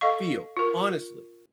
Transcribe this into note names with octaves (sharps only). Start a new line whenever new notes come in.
A4 D#5 F5 C#6
F4 A#4